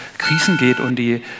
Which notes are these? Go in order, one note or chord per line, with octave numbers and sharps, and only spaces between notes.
A5 F6 F#6 C#7 E7 G7